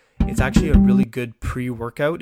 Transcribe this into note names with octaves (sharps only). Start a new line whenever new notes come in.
G3
G3
F#3
G3